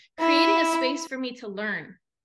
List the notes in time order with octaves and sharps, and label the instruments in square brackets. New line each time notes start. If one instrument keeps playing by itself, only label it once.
[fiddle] E4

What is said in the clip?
creating a space for me to learn.